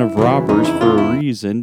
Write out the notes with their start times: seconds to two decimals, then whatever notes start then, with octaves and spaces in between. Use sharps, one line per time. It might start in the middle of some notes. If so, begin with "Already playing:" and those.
Already playing: E4
0.17 F#2 C#3 E3
0.49 F2 C#3 E3 D#4
0.65 E4
0.81 E2 C#3 E3 F4
0.98 E4